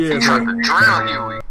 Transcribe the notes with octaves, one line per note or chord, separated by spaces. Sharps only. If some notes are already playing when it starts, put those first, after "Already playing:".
A#3
A2 C#5 E6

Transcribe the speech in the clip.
Yeah, it's Trying like- to drown Hughie.